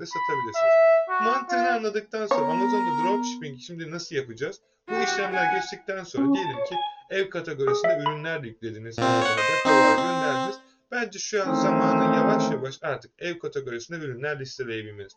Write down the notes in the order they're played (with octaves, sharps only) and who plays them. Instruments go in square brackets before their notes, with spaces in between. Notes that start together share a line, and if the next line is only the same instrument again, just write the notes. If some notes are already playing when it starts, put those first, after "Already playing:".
[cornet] B5
E5
F#4
F4
[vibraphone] B3 [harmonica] A#4 A#5 [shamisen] C#5
[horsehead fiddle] F#4 G4
F#5 G#5
[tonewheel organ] C#4
A5
C#5
G#5
[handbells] G#4
E5
B5
[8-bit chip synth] A#2 C4
C#5 F#5
C5 D#5
C4 D#4 C5
C4
[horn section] D#3 E3 A3 C4 C#4 D#4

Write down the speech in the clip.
de satabilirsiniz. Mantığını anladıktan sonra Amazon'da dropshipping şimdi nasıl yapacağız? Bu işlemler geçtikten sonra diyelim ki ev kategorisinde ürünler yüklediniz Amazon'a depolara gönderdiniz. Bence şu an zamanı yavaş yavaş artık ev kategorisinde ürünler listeleyebilmeniz.